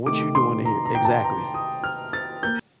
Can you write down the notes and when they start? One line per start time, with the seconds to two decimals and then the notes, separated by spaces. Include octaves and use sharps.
0.06 C3 D#3 A3 D6
0.35 C6
0.65 A#5
0.85 A#5
0.95 G5
1.05 A5
1.24 A#5
1.54 D#6
1.84 F6
2.13 A6
2.43 A#3 G6